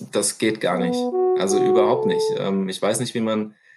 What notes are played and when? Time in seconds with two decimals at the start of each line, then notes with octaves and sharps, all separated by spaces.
0.73 B3
1.12 F#4
1.49 F#4
1.93 A4